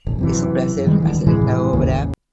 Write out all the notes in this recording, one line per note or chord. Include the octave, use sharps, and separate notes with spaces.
E1 A1
F#2 C3 E3
D#3 G3 G#3
D#1 D3 E3
A2 C3 E3 G#3
G#1 D#2 C#3 A#3